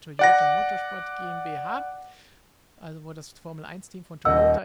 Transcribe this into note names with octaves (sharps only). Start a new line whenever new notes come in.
D5 F#5 A#6
D#1 D#5 F#5 E6